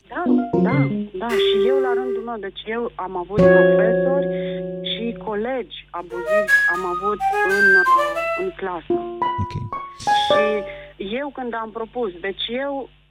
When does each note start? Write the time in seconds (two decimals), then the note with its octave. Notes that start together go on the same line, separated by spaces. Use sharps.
0.26 B3 D4 F4 A#4
0.38 F5
0.53 F3 F#3 C4 F4 A#4
0.69 C#3 C5 C7
0.90 G#3
1.30 G4
3.38 F3 F#4 C#5
6.11 A#4
6.26 D#5
6.48 G#6
6.74 D#6
7.20 G5
7.32 G#4
7.50 G6
7.85 C6
7.97 D5
8.15 E5
8.90 F4
9.22 B5
9.73 C#6
10.07 G#5
10.30 D5